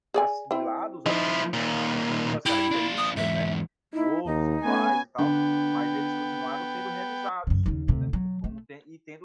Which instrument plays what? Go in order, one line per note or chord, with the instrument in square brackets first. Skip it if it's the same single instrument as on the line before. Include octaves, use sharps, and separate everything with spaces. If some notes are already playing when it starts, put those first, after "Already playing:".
[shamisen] G#4 D5 G#5
C4 E4
[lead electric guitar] F3 E4 [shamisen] D#4
[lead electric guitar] D#2 A#2
[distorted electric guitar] D4 G4 [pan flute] E4
[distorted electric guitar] D4 F4
[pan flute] D#6
[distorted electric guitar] E2 G#2 [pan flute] E5
[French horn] D#4 [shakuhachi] E4
[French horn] D#2 [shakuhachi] D#4
[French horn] A3 [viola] B3 C#4 [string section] G#5
[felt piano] D3 D4 [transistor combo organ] B3 G5
[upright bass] F#2 C#3
D#2 C#3
D2 C3
F#3
A3